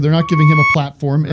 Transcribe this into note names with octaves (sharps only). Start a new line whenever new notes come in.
C#6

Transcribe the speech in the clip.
They're not giving him a platform, Right.